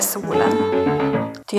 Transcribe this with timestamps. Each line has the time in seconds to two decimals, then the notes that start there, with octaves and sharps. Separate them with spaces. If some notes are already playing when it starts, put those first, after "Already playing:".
0.23 E3
0.32 F#2 F#3 A4
0.46 G2 G3
0.59 G2 G3
0.72 F#2 F#3 A4
0.86 D2 D3
0.99 C#2 C#3
1.13 A1 A2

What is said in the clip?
solen. Ty